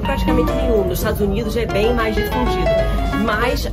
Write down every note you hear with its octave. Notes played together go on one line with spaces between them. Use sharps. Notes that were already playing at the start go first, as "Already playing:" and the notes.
F#2 A#5
D#4 D6
F4 A#4 D5 E5
F4
G4
E4
G#4
A3
F#4
E5
G#4
F5
C#4
F3
A#4